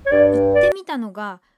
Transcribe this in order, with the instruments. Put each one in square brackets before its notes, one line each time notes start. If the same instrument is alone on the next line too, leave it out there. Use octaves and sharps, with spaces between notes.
[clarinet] C#5
[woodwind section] G2 [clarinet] D5
[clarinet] D5